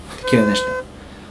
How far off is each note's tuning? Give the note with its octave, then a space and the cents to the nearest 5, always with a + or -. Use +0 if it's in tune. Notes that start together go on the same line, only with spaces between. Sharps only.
C5 -45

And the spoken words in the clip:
Такива неща.